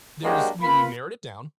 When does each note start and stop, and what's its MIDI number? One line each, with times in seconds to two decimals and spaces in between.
0.22 0.49 54
0.22 0.49 56
0.22 0.49 58
0.22 0.49 62
0.22 0.49 66
0.22 0.49 67
0.61 0.87 58
0.61 0.87 65
0.61 0.87 71
0.61 0.87 83